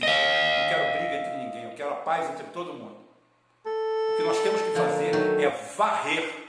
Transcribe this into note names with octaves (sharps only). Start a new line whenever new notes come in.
D#5 F5
A4
D3 F3 A#3
D#3 F#3 A3